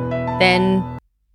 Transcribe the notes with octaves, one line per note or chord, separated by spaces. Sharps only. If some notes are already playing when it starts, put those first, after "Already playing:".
Already playing: E1 E2 B2 B4
E5
A5
B5
A5